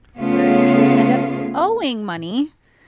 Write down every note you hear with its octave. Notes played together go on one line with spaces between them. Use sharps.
C#3 A3 B3 C#4 F4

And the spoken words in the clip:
where if you end up owing money